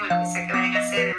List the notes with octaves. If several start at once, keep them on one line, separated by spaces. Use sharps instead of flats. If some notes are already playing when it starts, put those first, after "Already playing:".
Already playing: D4
F3 F5
B3 D6
D#5
F3 B4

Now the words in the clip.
o lo que sea que vayan a hacer de